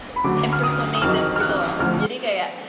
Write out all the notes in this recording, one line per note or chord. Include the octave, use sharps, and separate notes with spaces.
B5
D2 D3 F#3 D6
F6
D#6
D#6
F2 D#3 F#3 F6
F6
F#6
D2 D3 F3 F6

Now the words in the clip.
impersonated gitu loh. Jadi kayak